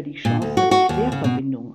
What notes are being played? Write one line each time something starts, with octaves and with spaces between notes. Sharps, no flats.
A#2
D2
F#4
F#4
D#2
C#3
B2